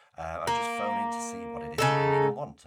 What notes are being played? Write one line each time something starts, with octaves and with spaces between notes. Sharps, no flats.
A#3
C#3 D#4 A4